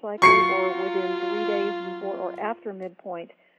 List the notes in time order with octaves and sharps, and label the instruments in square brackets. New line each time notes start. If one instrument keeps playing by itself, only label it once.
[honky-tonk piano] F#3 C7 C#7 [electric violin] F4 [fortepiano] C#6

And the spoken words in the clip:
cycle or within three days before or after midpoint,